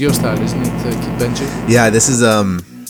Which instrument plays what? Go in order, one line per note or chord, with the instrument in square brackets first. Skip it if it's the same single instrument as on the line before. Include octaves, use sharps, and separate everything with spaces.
[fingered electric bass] A1 B2 F3